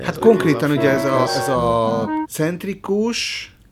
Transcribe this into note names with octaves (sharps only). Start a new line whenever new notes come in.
C#4 D4 F4 F#4
D#4 E4 C#5 E5
F#4 A#4 C#5 D5 G5
C#2 E3
D3 E3 G#3 B3
D#4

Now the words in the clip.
Hát konkrétan ugye ez a, ez a centrikus,